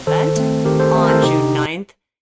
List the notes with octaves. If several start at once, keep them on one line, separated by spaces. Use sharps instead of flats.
D#3 A4 C5
A3 C4
D#3 G4 A#4
A4 C5
A3 C4
A#4
A4 C5
C3 D#4 G4